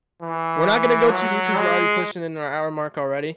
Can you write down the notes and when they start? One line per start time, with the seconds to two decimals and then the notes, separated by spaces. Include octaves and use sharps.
0.22 E3
1.11 F#3
1.57 G#3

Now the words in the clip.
We're not gonna go too deep because we're already pushing in our hour mark already.